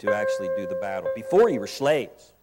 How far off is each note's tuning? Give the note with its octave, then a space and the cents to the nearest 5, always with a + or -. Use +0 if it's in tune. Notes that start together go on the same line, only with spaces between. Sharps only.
C5 +20
C5 +25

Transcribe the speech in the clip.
to actually do the battle. Before you were slaves.